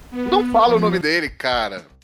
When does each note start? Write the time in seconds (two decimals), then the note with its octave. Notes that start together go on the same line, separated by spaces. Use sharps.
0.10 B3
0.63 F3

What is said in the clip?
Não fala o nome dele, cara.